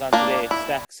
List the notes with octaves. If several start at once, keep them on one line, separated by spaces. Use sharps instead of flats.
A#3 D4
E4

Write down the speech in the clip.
on today. Stacks